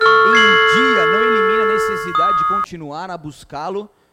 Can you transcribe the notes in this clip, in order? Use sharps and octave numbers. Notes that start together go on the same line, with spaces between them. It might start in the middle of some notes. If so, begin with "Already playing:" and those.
A4 C#6 F6
G#6 C7 F#7
D#6